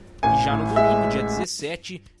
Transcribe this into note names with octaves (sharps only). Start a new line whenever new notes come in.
A1 G#5
A2
G#3 E5